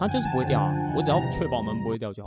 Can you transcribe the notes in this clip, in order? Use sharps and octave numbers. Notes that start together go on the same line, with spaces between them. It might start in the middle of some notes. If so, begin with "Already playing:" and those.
Already playing: F#2 D3 F3 F#5 G5
G#5
A5
F#2 D3 F3
E2 C3 E3 G3 A#5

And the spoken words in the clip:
它就是不会掉啊！哦、我只要确保门不会掉就好。